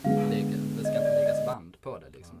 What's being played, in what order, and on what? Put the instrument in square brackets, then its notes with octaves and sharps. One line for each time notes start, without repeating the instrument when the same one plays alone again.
[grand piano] D3 G#3 B3 [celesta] F5
[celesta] D#5
D5
D5
D5
D#5